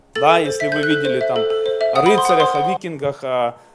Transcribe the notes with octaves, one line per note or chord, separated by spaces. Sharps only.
A4 A6
A4
C5
E5 B6
G6
A4
F#6
A4
C5
E5
A4
A4
C5
E5
F#5 D#6
B5
C5
C6
F#5 D#6
C5 C6
F#5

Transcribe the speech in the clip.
Да, если вы видели там о рыцарях, о викингах, о